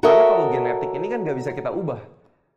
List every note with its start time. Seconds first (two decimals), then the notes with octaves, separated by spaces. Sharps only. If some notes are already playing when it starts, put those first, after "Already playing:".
0.03 F#4 A4 A#4 C#5 D#5 E5